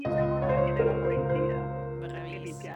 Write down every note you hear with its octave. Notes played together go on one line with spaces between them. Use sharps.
C#2 D#5
C#2 C#5
C5
C#5
C#2 A#4
C5
C#2
C5